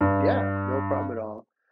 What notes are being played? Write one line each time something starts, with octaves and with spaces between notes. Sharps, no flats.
G2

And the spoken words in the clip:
yeah, no problem at all.